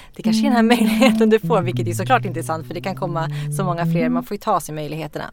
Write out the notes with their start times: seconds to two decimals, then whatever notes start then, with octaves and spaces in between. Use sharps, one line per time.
0.25 A3
1.43 E3
1.63 B2
1.73 B2
1.83 A2
2.03 B2
2.53 A2
2.62 B2
2.82 C3
3.01 D3
3.81 E3
4.00 B3